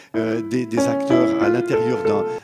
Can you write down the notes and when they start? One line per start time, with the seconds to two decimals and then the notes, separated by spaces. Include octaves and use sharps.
0.14 E4
0.77 C#4
1.10 E4
1.41 F4
1.73 A4
2.05 A4